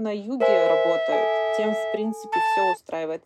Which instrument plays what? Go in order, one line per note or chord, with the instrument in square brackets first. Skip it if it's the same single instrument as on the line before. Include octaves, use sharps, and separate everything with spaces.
[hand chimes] A#4 C5 G#5 [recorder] E5
[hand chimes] A4 G#5
[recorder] A5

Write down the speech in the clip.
на юге работают, тем, в принципе, все устраивает.